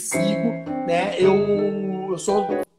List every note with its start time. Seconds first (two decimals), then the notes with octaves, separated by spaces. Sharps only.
0.12 E3 C#4 C5 E5 C7 C#7
0.66 C4 D4
1.21 G1 G#3 G#4 C#7
1.54 D#3 A4
2.29 B4 G5
2.49 G#3 D4 F#4 B4 C#5